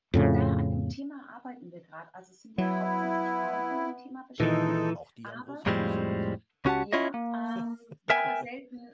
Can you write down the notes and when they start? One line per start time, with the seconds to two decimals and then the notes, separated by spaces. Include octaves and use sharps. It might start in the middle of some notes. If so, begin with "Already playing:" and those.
0.14 F2 A2 C#3
2.58 F#3 B3 E4
4.40 A#2 D#3 E3 G#3 D#4 A4
5.66 F2 A2 F3 G3 G#3 C4
6.65 C#2 C#4 F#4 G4 F#5 A5
6.93 C#4 E4 F4 C#5 D#5
7.14 A#3
8.10 A#4 E5 G5 G#5